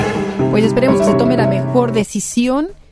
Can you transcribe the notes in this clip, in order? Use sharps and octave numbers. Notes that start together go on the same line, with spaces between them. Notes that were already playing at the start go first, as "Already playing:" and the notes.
Already playing: G#3
G3
C3
G3
G3 C#5
E5
C#5
C3
E5
C3
E5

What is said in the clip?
Pues esperemos que se tome la mejor decisión,